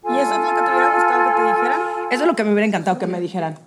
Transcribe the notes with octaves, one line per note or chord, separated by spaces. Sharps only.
F4 A4 G#5